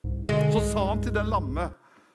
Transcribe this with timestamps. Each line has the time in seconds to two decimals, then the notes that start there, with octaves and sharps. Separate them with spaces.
0.04 C2 G#2
0.29 B2 D3 G#3
0.57 C2 G#2
0.78 G2
1.49 C2